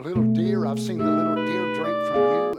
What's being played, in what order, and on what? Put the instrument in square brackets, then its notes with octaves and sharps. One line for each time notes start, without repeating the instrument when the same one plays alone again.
[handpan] B2 A3
G#4
[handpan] A3 D#4 G4 [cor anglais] E5
[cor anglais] B4
D5
[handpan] B3 G#4 F5